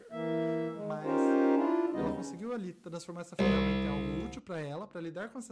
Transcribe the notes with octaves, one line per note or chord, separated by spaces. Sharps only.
E3 A#3 E5
G#3
C#4 D#4 F4 G4 A#4 C5
D4 E4 F4
D#2 C#3 G3 B3 D#4 D#5
C#4
C2